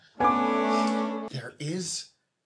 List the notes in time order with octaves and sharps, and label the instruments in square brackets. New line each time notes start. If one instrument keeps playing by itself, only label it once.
[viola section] A3 [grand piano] B3 D6 [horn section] C#4 D4 B4 [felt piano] G#5